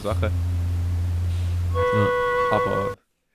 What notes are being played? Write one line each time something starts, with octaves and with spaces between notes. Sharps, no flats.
F2
B4 C#6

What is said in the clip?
Sache. Ja. Aber